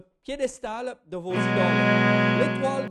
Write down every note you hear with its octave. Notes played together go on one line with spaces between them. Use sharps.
B2 F#3 G#3